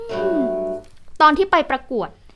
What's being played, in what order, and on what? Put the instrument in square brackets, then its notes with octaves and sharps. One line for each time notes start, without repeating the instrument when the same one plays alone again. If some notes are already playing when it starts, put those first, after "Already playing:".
[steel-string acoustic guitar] G2 F#3 A3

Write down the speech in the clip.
มตอนที่ไปประกวด